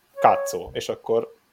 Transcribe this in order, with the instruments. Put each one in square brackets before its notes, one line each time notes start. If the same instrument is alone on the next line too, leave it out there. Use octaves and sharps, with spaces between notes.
[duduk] C#5